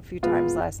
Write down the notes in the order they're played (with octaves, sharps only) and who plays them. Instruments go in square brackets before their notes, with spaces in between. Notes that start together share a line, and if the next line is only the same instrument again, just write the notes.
[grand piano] A#2 G#3 B3 F4